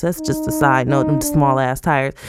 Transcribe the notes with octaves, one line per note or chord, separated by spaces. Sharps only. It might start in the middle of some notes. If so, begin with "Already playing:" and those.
D#4
D#4
D4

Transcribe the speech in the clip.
That's just a side note, them small ass tires.